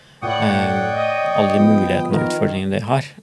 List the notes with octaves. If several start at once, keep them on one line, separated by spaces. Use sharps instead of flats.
A2 C#5 D5 F#5 G5 C#6 D#6
D#5
F3 B3
D#3 A#4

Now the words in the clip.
Um, alle de mulighetene og utfordringene det har.